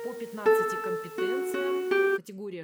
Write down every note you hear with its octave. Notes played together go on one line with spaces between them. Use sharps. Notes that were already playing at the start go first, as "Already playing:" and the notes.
Already playing: A#4
A4
F#4
F#4
G4